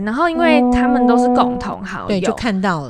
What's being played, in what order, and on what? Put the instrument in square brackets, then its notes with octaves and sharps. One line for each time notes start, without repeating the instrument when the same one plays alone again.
[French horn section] B3